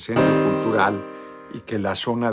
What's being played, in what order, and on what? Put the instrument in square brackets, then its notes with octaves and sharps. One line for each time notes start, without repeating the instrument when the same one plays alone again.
[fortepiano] D#3 G3 C4 C5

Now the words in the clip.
centro cultural y que la zona